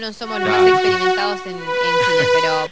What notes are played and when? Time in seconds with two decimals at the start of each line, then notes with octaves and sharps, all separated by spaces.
0.22 F#4
1.57 B4